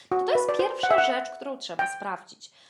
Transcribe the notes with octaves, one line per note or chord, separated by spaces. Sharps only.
F#4
B4
D5
C5
F#5
E5
F#5
G5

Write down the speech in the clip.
to to jest pierwsza rzecz, którą trzeba sprawdzić.